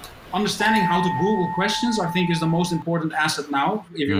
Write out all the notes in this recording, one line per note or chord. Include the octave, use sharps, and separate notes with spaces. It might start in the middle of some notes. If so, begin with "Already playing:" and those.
A5 A#6